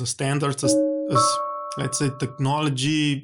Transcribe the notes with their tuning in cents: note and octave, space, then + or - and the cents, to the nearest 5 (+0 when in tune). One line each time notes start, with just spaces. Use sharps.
D#4 -15 C#5 +0
D5 +0 C#6 +0 E6 +0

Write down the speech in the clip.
a standard as, as let's say technology